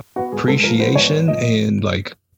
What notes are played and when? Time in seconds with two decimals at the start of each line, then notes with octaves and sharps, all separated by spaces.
0.16 B3 F#4
0.32 G#2 G#4
0.48 G#3 A4
0.63 F3 A#4
0.80 B3 C5
0.95 G#2 C#5
1.12 G#3
1.28 F3 D#5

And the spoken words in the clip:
appreciation and like